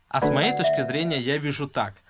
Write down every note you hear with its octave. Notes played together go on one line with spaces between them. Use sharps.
D3 A3 F#4 B4 D5
F#5
E5